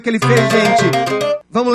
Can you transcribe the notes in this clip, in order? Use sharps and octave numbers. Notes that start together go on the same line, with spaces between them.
C3 B3
A3
F3 G#3 A3
A#3
C3 A3
A#3
F3 G#3 C4
D4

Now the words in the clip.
que ele fez, gente. Vamos